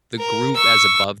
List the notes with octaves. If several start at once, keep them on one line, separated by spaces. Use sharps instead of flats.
A#4
C#6 E6